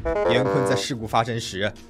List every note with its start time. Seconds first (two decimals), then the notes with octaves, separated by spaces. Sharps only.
0.05 E3
0.15 G#3
0.25 F2
0.35 G#2
0.45 G2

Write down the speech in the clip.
严坤在事故发生时